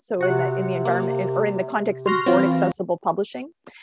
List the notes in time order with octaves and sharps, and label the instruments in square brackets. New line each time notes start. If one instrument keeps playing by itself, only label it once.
[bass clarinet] C3 [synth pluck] F#4 F#5
[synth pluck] A#3
[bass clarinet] F#4 [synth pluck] C6 F6 A#6
[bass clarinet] E3 [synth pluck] C4 F4